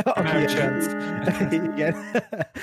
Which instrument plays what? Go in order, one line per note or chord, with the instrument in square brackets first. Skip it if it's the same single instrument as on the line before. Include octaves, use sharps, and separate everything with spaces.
[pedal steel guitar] G#3 D4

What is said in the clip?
Aki ilyen, igen.